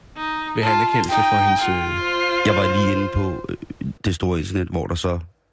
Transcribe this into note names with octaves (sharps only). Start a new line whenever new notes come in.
D#4
F4 A5
D#4 G5
F4
C5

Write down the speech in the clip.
vil have anerkendelse for hendes... Øh, jeg var lige inde på øh, det store internet, hvor der så